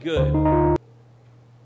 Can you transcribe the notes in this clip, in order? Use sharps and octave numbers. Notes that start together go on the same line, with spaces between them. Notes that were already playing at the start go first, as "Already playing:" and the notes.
D2 D3 C5
D#4
D#4
F4